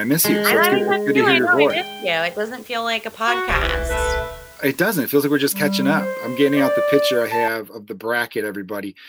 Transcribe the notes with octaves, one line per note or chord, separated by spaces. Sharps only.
G#3
G5
F#4
D1 B1 F3 G3 G4
E3
A3 B4
G3
C5
D5
A5